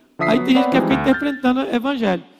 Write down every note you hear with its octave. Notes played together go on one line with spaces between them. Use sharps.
D3 F3 E5 D#6 B6 C7
F#3 B3
B3 C4 C#5 D5 F#5 B5
E3 F3 G3 G#3 C4 D#4
D2
F6 G6 A6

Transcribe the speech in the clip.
Aí tem gente que quer ficar interpretando o evangelho.